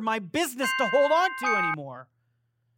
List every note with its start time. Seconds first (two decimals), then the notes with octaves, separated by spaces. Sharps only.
0.62 C6 G6 C7 F7
1.43 G#5 D#6 G6 C#7